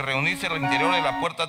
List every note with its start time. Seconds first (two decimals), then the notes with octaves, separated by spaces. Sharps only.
0.14 C#4
0.64 F#5 A#5